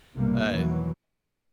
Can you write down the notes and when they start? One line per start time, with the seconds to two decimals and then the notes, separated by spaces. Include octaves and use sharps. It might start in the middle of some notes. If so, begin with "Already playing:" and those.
0.16 B1 G2 C3 G3 A#3
0.50 E2 B2 D#3 E3 F#3